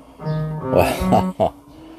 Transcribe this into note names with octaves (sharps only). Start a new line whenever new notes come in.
D#3
C3
F#3